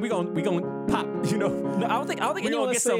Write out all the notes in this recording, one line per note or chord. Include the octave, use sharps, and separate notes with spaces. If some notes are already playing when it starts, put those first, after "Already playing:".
Already playing: G#3
F3
C#4
C#3
G#3
F3
C#4
C#3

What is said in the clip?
We gonna we gonna pop. You know. No, I don't think. I don't think We're gonna anyone's get some.